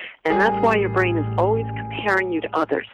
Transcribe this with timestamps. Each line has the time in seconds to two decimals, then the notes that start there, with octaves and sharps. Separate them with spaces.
0.29 A1 G3 G#4 A#4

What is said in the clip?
And that's why your brain is always comparing you to others.